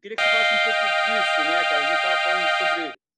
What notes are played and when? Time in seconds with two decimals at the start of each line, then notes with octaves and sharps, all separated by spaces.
0.18 D#5 F5 G5